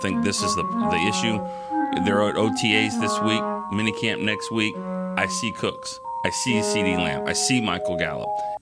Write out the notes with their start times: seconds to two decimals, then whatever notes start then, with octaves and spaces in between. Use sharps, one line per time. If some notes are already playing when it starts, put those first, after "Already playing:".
Already playing: C5 C6
0.09 A#3
0.38 G#3 C#6
0.60 F#3
0.71 A#3
0.81 G#3 G#5
1.03 F#3
1.25 C5
1.69 D#4 G#5
1.81 C#4
1.92 C4
2.02 A#3
2.12 G#3 F#4
2.41 C4
2.55 F#5
2.71 C4
2.90 A#3
2.99 G#3 C#6
3.43 A#5
3.87 A#4
4.31 C6
4.74 F#3 C#5
5.18 C6
5.61 C5
6.04 A#5
6.48 G#3 G#4
6.92 F#5
7.36 F#5
7.79 D#5
8.23 G#5